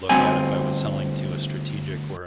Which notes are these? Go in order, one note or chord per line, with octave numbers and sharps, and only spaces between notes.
D2 G2 C4 G#5